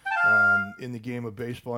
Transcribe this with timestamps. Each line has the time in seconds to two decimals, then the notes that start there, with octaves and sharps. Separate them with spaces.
0.06 G5
0.11 A5
0.16 F5